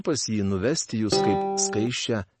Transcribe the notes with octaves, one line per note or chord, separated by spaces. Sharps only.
G3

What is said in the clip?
pas jį nuvesti jūs kaip skaiščią